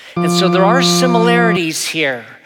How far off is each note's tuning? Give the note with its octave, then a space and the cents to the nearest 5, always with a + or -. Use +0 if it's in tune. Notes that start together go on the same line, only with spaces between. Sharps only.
F3 +0 D6 +20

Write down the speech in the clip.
And so there are similarities here